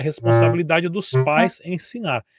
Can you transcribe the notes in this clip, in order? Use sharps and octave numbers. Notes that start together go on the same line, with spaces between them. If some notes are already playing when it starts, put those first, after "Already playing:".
A#2
C3
A#3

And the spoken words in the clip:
é responsabilidade dos pais ensinar.